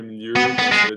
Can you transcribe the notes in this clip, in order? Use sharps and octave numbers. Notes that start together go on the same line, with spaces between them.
B3
B3
G#3